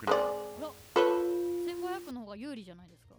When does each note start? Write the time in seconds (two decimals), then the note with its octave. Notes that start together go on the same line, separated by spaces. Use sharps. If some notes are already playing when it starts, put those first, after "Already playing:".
0.07 G#3 C4 D5
0.96 F4 A4 B4 C#5